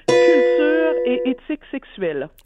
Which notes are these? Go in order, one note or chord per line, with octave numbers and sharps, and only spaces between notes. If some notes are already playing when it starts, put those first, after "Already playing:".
F4 B4